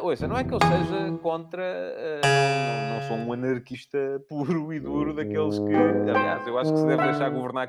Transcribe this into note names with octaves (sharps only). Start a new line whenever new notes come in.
F#1 E2 C3
E3 G#4
C#3
C#2
G#2
B3 G4
C5 G5
D#3
D3 E5 F#5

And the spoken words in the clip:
ouça, não é que eu seja contra, uh, não, não, não sou um anarquista puro e duro daqueles que, aliás, eu acho que se deve deixar governar